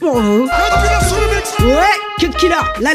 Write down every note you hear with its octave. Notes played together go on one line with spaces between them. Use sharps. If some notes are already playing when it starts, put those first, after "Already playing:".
G#4
F5
A4
G#4
D#5